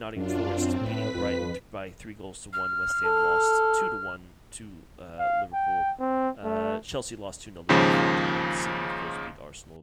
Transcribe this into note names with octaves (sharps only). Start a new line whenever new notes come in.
F#2 D4 F4
C4
A2 B4 B6
F2
F6
A4
F5
G5
C4
A3
D#2 G#2 C#3 F3